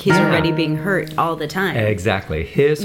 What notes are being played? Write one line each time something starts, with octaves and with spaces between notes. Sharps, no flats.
D#3 A#4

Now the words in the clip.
he's yeah. already being hurt all the time. Exactly. His